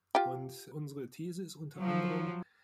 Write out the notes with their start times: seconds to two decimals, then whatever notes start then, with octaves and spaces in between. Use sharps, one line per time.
0.15 F4 G4
1.77 F3 F#3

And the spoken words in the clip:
Und unsere These ist unter anderem,